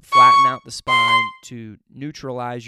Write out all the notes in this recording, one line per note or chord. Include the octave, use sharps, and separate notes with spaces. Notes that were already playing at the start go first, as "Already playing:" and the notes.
C#6
C6